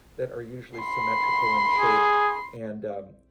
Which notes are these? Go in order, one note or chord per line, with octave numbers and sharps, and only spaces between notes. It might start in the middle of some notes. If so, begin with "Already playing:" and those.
B5 C6
G#4